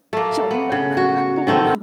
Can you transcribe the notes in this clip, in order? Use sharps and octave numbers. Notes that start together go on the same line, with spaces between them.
A3 A#3
B3
C#3
F#4
D#3 A3 B3 C4